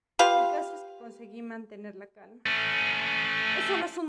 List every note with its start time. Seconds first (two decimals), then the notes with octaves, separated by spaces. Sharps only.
0.19 F4 G4 B4 F5
2.46 A3 C#4